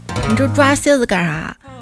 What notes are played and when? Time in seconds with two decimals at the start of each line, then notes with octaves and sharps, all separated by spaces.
0.09 F2
0.16 B2
0.23 C#3
0.30 G#2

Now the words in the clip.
你这抓蝎子干啥？